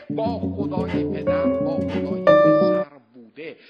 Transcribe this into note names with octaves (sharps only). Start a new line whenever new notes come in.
D3
F#2
F#2
D3
F2
D3
G3
F2 C#5
C4
D3
F#2
F#3
F#3
D#3 D5
D#3
F#3